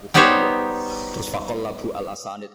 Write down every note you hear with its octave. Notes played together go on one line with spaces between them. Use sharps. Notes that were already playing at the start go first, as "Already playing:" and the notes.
G3 B3 D#4 G4 C5 C#5